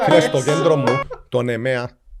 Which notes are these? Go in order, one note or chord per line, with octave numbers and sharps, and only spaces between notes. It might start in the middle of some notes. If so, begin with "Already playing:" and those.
Already playing: C4
D#4
C#4
C#5